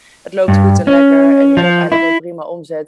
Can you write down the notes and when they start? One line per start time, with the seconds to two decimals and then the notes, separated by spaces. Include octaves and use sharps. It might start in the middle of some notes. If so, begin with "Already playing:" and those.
0.48 G2
0.87 C#4
1.57 F3
1.92 E4